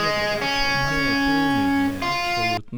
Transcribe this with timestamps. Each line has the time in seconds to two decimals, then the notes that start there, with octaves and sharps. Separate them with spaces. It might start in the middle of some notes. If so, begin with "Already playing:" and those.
Already playing: G#3
0.42 C#4
2.02 F4